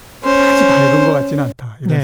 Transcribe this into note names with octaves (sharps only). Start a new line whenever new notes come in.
C#4 C5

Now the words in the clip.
그다지 밝은 것 같지는 않다 이런 네.